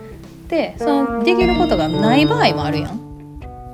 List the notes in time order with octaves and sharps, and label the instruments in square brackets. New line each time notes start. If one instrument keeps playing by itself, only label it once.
[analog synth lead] A#3
[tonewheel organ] G#1 F3 E5
D#4
[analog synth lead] D3
[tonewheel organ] F#2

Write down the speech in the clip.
でそのできることがない場合もあるやん。